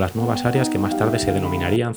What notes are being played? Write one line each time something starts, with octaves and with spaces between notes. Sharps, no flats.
B3 F#5
G5
F#5
D#4
G3 F5
E5
D3 F5
B5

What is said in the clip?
las nuevas áreas que más tarde se denominarían